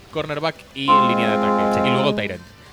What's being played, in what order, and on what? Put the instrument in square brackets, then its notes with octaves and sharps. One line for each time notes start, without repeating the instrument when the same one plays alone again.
[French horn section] G#3 [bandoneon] C4 F4 [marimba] C6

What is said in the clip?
cornerback y línea de ataque. Sí. Y luego el Tyrant.